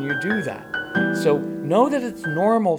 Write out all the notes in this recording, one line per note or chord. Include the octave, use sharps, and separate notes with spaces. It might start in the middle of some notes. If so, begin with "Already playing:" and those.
Already playing: D#3 F#6
G6
G#6
F#6
E3 G3 B3 G6
G6